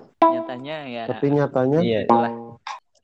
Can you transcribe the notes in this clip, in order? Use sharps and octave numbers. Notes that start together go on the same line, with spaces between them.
E4
A#2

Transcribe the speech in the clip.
Nyatanya ya Tapi nyatanya, iya itulah.